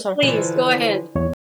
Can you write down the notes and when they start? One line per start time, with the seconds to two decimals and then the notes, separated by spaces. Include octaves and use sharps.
0.22 D3 E3 F3
1.15 E2 C#5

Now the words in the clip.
sorry. please go ahead.